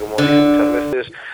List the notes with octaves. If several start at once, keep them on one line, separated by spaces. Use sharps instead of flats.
D3